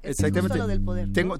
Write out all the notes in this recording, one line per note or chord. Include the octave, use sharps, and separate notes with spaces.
G2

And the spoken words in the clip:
Es Exactamente. lo del poder. Tengo, ¿no?